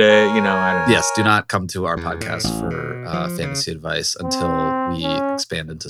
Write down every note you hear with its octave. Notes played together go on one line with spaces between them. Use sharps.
A#4 C#5 G#5
E2
A2
A1
B2
F3
C#3
C4
C#4